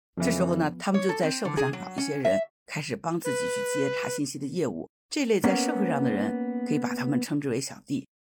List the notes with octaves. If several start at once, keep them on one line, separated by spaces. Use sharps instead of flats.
F2 C#3 E3 F3 B3
C#5
A4
C4
D3
G#4
F#3
C#4
E5
B4
A#3 B3 C#4